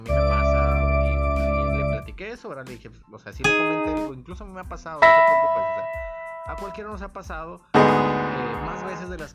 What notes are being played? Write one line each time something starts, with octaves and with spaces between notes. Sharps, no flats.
C#2 D5 E5 D6 D7
D#4 G#4
E5 B5 E6 A#6 B6
D2 G#2 B3 G#4 D#5